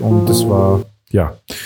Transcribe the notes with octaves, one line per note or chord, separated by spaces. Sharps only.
F3
A#2
A#2
G4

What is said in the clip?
Und es war, ja,